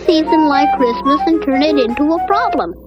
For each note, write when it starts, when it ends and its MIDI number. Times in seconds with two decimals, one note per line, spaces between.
0.06 0.21 75
0.26 0.47 82
0.52 0.76 79
0.78 1.03 83
1.04 1.17 85
1.19 1.27 79
1.31 1.45 68
1.51 1.64 78
1.66 1.83 68
1.89 2.13 80
2.16 2.25 78
2.29 2.54 77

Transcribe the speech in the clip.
season like Christmas and turn it into a problem.